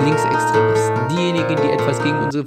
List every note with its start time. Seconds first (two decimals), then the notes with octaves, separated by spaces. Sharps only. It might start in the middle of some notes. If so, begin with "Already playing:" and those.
Already playing: A#2 A3 D#4
0.12 A#4
0.33 D#4
0.54 A2
0.75 A3
0.96 A#4
1.16 C4
1.37 A#2
1.57 A3
1.78 A#2
2.00 D#4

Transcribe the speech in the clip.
Linksextremisten, diejenigen, die etwas gegen unsere